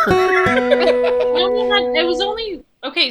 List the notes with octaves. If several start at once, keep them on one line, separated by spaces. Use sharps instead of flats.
F#4
B3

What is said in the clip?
I only had. It was only okay.